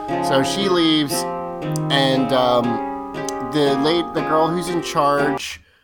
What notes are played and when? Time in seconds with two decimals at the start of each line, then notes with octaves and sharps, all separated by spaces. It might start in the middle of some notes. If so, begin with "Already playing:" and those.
Already playing: D#4 G#4
0.08 C#3 F3 G#3
0.60 A#3 F4 G#4 C5
1.10 F3 C4 G4
1.62 D#3 G3 C4
2.12 C#3 G#3 C4
2.63 G3 C#4 G#4
3.14 G#3 C#4 G4
3.65 G3 A#3 F4 G#4
4.17 G#3 C#4 F4 G#4
4.67 C4 G4 A#4
5.18 G3 A#3 C#4 G4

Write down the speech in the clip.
so she leaves and um the late the girl who's in charge